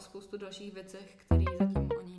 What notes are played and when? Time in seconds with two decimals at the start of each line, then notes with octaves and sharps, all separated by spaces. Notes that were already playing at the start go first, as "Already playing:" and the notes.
1.31 E2
1.47 C5
1.60 G3
1.75 C#2
1.91 A#4